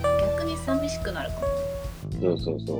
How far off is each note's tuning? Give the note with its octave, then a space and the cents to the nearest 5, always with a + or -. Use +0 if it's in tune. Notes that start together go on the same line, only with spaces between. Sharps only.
D5 -10
E5 -45
C#5 +10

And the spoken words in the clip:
逆に寂しくなるかもね。そうそうそう。